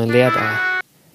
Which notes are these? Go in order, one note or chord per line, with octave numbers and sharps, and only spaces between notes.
D4
E4
G#4
F#4